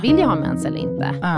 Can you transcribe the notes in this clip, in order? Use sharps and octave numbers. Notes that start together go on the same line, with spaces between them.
C#2 D#4
C#3
F2
D#3
F2 B4
C#3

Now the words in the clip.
Vill jag ha mens eller inte? Ja.